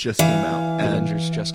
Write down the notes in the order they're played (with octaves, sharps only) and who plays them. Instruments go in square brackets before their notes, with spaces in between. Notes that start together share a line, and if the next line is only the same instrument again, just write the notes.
[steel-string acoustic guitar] E3 F5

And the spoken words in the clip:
just came out. and- Avengers just